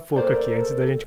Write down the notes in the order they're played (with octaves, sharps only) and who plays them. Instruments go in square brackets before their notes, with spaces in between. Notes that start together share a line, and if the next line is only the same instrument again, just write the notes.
[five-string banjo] A#3 C5 D5 [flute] A4 [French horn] A#4